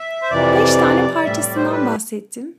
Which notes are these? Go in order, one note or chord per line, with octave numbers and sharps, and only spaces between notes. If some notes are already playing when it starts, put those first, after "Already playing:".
Already playing: E5
C5
F2 C3 E3 D5
D5
A2 G3 E5
D5
C5
B4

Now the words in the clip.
Beş tane parçasından bahsettim